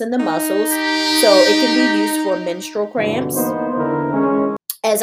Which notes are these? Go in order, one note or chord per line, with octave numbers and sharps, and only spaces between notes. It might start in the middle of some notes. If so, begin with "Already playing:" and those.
D#4
G4
G2 B2 D3 E3
A#3 B3 D#4 C5
E2 D3 E3 E4 A#4
G#3 C#4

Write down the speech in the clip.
in the muscles. So it can be used for menstrual cramps. As